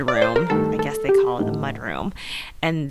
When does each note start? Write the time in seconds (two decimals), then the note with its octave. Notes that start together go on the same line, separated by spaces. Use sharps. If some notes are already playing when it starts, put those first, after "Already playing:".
0.08 D5
0.22 C5
0.36 A#4
0.50 G2 D#3 A3 A4
0.79 A4
1.09 G4
1.38 A1 A2 A3 D#4 G4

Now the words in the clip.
room, I guess they call it the mud room, and